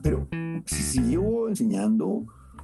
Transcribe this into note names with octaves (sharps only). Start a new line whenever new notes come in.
C#2
E3
D2
A#1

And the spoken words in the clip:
Pero si siguió enseñando